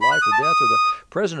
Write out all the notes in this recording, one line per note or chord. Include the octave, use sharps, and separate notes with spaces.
B5
F#6
D#6
A5
D#6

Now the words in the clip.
life or death or the present